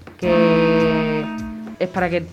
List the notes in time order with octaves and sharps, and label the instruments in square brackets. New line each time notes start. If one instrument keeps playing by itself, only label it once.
[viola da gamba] A3 D#4